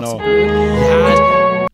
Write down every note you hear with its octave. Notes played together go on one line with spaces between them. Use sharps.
D#2 D#3 G#3 G#4
G#4
B4
C#5
B2 F#3 A3 C#5